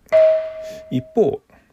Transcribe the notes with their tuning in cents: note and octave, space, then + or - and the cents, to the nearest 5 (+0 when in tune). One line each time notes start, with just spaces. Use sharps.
D#5 +35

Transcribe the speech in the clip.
一方